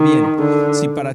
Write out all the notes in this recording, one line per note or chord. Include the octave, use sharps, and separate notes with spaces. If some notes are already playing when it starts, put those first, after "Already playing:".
Already playing: D#3
D3